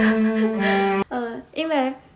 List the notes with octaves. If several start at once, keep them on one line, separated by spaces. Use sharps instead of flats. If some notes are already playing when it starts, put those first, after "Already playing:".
Already playing: A3
G3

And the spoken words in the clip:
嗯， 因为，